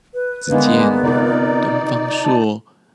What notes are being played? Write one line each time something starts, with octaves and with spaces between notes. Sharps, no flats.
B4
D3 G#3 A#3 B3 D4 D#4
C3 D#4 F4 A#4 D5
A5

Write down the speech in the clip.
只见东方朔